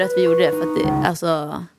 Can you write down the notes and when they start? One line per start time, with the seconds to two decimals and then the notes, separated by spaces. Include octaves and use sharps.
0.02 B4
0.26 C#6
0.52 D#4
0.84 C#2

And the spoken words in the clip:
att vi gjorde det för att det, alltså,